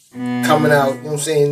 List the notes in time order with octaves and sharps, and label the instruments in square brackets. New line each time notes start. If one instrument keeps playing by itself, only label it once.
[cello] B2 B3